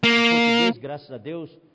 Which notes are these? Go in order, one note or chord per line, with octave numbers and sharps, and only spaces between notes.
A#3